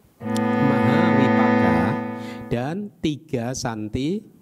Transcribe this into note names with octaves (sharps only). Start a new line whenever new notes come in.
A2 B3